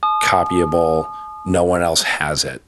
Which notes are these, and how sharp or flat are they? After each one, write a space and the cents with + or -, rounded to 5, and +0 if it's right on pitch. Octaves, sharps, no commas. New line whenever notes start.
A5 -45 D#6 -30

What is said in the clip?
copyable. No one else has it.